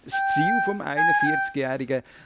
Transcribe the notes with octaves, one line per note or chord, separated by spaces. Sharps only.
G5
G#5
G#5
G5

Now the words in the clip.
Das Ziel vom 41-Jährigen